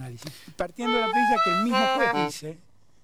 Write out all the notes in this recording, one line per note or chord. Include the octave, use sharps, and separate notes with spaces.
A4
G#5
E5
C4
A#3
D3